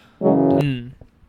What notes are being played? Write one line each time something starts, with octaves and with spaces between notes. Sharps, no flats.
F#2 C#3 E3 F#3 G#3